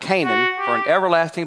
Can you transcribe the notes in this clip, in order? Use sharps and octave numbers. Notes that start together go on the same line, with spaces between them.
F#4
G4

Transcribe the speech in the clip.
Canaan for an everlasting